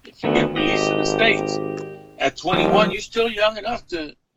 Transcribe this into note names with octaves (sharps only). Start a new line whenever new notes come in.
D2 D#3 A3 B3
G#1 G4 D#5
D#2 F3 G3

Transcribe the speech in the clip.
If you get released in the states at 21, you're still young enough to